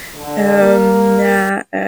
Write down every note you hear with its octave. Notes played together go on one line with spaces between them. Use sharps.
D3
A#3